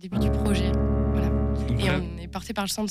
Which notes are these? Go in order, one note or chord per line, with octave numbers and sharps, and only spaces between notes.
C#2 A2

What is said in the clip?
début du projet. Voilà. Donc Et voilà. on est porté par le centre